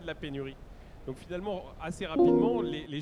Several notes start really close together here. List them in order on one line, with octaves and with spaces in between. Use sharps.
C#4 F4 B3 E3 A#4